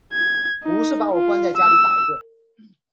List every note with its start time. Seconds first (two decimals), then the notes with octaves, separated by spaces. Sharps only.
0.12 G#6
0.63 D#4
1.13 F4
1.57 E6